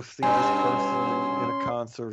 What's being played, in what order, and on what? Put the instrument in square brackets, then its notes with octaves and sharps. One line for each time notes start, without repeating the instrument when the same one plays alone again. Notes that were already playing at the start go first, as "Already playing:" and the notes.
[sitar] G2 B2 [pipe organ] C#4 C6 [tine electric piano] G#5